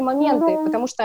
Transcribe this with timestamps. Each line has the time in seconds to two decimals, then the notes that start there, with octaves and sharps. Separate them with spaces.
0.20 D4
0.41 E4
0.49 D#4